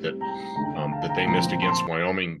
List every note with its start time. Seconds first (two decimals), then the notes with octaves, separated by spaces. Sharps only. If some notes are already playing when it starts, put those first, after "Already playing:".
Already playing: A2 G3 C4 D#4
0.21 G5 A#5
0.56 D3 A3 D#4 G5 A#5
0.92 F5 A5
1.09 G5 A#5
1.27 A#2 F3 C4 G5 A#5
1.62 A5 C6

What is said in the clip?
that um, that they missed against Wyoming.